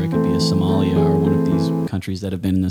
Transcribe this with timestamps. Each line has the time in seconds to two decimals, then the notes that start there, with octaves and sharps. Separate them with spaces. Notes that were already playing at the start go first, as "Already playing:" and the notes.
Already playing: E3
0.12 A3 C4
0.40 E3
0.68 A3 C4
0.96 E3 G#4
1.24 A3 C4
1.52 E3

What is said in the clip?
It could be a Somalia or one of these countries that have been in a